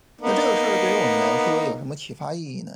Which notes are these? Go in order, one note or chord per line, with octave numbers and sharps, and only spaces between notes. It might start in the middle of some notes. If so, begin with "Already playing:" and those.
A#3 B3 D#4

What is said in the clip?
那这个事儿对于我们来说有什么启发意义呢？